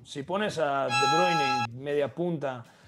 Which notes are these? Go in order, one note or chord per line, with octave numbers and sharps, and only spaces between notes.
G#5 E6